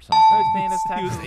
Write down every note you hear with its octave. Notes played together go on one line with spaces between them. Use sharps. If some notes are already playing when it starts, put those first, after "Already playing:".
A5